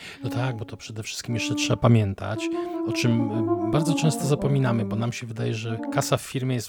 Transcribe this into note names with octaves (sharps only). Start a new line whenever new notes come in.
C#4
D4
E4
F4
E4
E4
D4
C#4
E4
F4
E4
D4
C#4
A#3
F3
G3
G3
A#3
D4
C#4